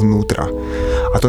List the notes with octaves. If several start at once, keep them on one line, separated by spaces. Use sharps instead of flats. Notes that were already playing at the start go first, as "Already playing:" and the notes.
Already playing: A4
D#3 G#3 B3 D#4 B4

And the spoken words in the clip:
vnútra. A to